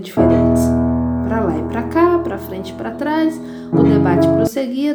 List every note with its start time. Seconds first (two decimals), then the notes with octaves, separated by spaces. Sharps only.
0.17 E2 B2 E4
3.72 F#2 C#3 E3
4.17 E4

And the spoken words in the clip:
diferentes? Para lá e para cá, para frente e para trás, o debate prosseguia